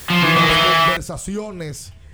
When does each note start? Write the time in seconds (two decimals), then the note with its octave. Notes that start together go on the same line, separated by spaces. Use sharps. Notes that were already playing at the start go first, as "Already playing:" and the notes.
0.10 F3
0.23 E3
0.36 D#3
0.49 E3